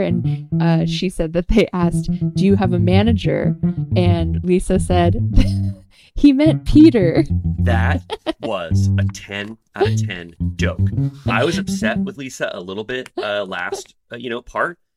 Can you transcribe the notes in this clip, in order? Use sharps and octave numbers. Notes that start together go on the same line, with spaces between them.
A#2
D3
E3
F3
E3
F3
E3
E3
G2
A#2
A2
G2
F2
D3
E3
F3
D3
A2
G2
E2
E2
F2
G2
A2
G2
C#3
A#2
C#3
C#3
F2
E2
F2
G2
A2
F2
F2
G2
A#2
C#3
A#2
G3
G3
A3
G3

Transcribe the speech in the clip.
And uh, she said that they asked, Do you have a manager? And Lisa said, He meant Peter. That was a 10 out of 10 joke. I was upset with Lisa a little bit uh, last, uh, you know, part,